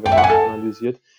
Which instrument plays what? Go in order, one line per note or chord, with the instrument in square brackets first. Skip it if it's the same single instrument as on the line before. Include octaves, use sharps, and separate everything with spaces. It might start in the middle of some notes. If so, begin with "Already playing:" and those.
[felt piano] G5
E5
F#5
G#5
A4